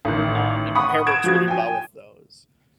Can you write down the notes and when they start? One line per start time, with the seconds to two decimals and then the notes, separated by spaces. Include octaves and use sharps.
0.05 A1 D#3
0.75 F#5 B5 C#6 D#6
1.06 D#6 G#6 D7 E7
1.24 F3 F#4 G#6
1.48 G5 G#5